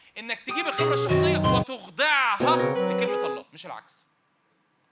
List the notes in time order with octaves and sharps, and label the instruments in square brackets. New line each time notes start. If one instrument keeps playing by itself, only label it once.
[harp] G4 D#6
[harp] B2 C#4 [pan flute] G#4
[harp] F#2 D#3 C4 [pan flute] F#4
[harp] C#2 A#2 C4 [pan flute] C6
[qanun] B2 C4 C#5
[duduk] C#3 [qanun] A#4
[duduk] F#3 [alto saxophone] B4
[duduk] G#4